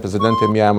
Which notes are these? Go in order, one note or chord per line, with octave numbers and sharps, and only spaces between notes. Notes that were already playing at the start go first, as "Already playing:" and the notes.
C#6
C6